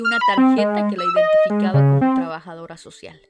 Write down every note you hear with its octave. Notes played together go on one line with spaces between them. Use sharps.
F6
B5
C4
G#3
E6
D#5
G#3
C#3
C4